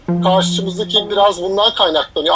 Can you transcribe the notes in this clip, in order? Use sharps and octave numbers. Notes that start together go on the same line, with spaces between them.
F3
G#3